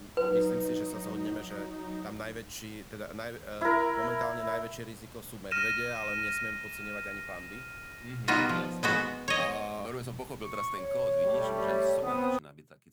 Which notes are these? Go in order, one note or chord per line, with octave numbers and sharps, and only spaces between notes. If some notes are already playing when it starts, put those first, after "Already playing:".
F#3 D#4 B4
E4 A#4
F6 A#6 D#7 E7
G3 B3 D#4 F4 F#4
F3
G#3 B3 F#4
C#5 D#5
C#6
C#5
G3 A3
B3 C4 D#6